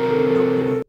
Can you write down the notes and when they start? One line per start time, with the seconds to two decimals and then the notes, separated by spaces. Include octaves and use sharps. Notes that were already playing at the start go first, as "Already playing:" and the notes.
Already playing: C3 F#3 C4 A#4
0.10 A4
0.30 A4
0.61 A4